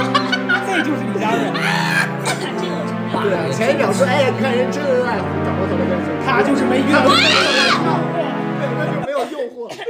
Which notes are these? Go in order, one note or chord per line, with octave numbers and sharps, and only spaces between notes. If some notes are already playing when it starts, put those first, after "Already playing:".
Already playing: B2 G3 C4
C#3 E3 G3
A#2 F3 A3
A#2 F#3 A3
F#2 D3 G3 A#3 D#4
G#2 F3 A3 C#4 F#4
C#3 E3 G#3 B3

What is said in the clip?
这就是李佳瑞，这个我承认。对啊，前一秒说，哎呀，你看人真恩爱，转过头来跟你说，他就是没遇到他过就是没有人诱，惑。对，那就没有诱惑。